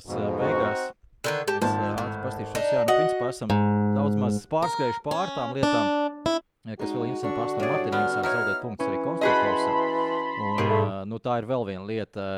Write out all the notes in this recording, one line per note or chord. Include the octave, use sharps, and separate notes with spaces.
F2 G#2 B2
C4 D#4 F#4
D3 D#3 B4
G4 A5
G#1 F3 A5
A2
D4 D#4
F#4 D#5 F#5
G#2
A#4
C#4
D4
E4
G#3 D#4 F#4
D3 D4 C#6
F#2 A2 G3 D4 G#4 D5
D3 B3 F6
D#4 E4 C#5 F#5 F6
E3 C#4
F#4 G#4 D#5 A5 B5 C6
D#2 G#2 B2 G#4 D7
A3